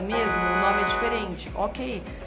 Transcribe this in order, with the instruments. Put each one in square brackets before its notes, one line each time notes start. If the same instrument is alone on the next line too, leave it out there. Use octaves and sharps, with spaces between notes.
[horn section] F#3 G#3 G#4 B4 F#5